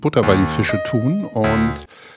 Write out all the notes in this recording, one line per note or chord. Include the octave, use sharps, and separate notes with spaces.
D#2
D#5
D2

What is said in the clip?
Butter bei die Fische tun und